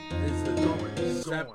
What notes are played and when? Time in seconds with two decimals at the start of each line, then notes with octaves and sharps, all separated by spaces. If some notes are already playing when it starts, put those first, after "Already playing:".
Already playing: D#4
0.10 F2
0.28 F2
0.45 F3
0.57 D#4
0.62 G#2 C#4
0.79 G#2
0.97 F3 B3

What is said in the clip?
it's a, going. He's strap going.